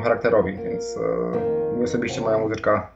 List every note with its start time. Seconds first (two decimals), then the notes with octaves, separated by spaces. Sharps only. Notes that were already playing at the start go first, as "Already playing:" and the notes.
Already playing: F2 D#3 F#3 A#3 F4
0.57 A#3 F4 A#4
1.33 F2 D#3 A#3
2.08 F2 C#3 F3 C4 F#4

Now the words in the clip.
charakterowi, więc mi osobiście moja muzyczka,